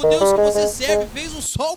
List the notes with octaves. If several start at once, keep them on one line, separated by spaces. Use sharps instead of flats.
D#3
G3
G#3
G#3
G#3